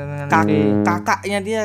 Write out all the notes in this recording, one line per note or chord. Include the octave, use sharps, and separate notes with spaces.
G#2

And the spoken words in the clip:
Kak- kakaknya dia